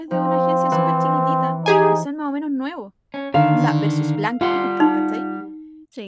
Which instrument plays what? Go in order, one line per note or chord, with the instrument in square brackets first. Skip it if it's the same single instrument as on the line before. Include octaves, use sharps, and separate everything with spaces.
[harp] F3 [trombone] C4
[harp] E3
[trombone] D#4 [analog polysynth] G4 G#4 G#5
[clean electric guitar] C#4
[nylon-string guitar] D3 [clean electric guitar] D#3 [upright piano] F5
[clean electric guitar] G3 F#5 C6 [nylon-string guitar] F4
[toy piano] D#4